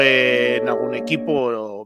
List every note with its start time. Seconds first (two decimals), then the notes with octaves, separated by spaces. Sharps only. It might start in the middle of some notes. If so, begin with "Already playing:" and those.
Already playing: C#5 D#5
0.11 D#4
0.27 A#3
0.44 A4
0.62 G4
0.79 D4
0.97 A#3
1.13 A#3